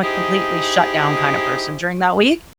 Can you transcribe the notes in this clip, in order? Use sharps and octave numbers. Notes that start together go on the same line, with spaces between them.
D#4 E4 G4 G#4 C5 D#5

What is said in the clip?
a completely shut down kind of person during that week.